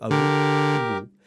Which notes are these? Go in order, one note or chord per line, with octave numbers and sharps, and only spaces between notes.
D3 G4 A#4